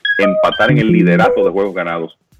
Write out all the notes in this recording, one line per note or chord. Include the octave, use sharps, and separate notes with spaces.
G#6
D#5
G6
D3
F3
B4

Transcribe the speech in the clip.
empatar en el liderato de juegos ganados